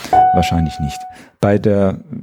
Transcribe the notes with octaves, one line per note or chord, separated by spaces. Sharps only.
F#5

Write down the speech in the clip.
Wahrscheinlich nicht. Bei der